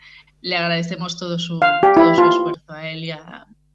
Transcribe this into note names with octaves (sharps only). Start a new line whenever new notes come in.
F5
G4
E4
F4